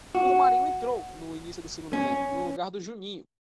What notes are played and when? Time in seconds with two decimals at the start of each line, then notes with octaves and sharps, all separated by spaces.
0.15 F#4
1.93 C#4